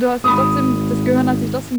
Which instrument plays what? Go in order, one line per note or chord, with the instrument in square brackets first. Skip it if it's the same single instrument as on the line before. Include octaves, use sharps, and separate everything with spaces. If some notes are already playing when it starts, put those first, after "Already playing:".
[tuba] G#1 [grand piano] B5 D#6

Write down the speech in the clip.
du hast dich trotzdem, das Gehirn hat sich trotzdem